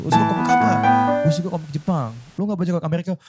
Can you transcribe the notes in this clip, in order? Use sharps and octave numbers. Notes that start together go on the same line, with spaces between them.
E3 A5
B3
F#5
A2
B3 G5
D4